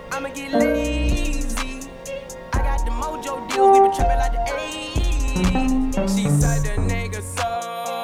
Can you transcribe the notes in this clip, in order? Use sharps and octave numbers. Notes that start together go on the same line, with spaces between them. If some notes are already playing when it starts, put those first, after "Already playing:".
A#3 D4 D5 F5
G4
F5
F#3
C4
G3
D3
F#2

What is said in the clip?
I'ma get lazy. I got the mojo deals. We been trapping like the 80s. She said the nigga so.